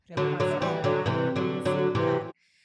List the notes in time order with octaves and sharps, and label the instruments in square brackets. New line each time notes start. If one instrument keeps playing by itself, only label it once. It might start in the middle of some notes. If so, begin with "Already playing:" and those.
[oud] D3 F#3
D3 F#3
E3 G3
D3 F#3
C3 E3
D3 F#3
D3 F#3
C3 E3